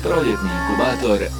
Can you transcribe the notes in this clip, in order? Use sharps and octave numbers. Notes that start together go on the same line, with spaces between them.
F4
C#4 A5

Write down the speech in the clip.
Proljetni inkubator